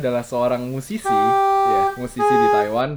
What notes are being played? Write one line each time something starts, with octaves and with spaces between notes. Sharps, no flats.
G4
G#4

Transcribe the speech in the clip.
adalah seorang musisi, ya, musisi di Taiwan